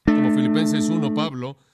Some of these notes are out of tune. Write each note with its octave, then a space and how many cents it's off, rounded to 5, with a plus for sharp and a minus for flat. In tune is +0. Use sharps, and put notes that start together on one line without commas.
A3 -10 D4 +40